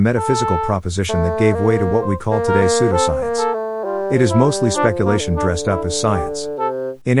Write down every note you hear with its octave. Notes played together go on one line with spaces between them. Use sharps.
A4
A3
A#3
C5
A#3
A#4
A#3
C4 A4
A#3
A4
A3
G3 F4
F3
E4
G3
F3 D4
A#3
D3
D4
E4
G4
C3 A4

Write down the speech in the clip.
metaphysical proposition that gave way to what we call today pseudoscience. It is mostly speculation dressed up as science. In